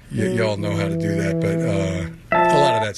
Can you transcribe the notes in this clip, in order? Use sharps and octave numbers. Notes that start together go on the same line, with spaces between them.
F#3
E3
F3 E5 A5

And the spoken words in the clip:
y- you all know how to do that. But uh, a lot of that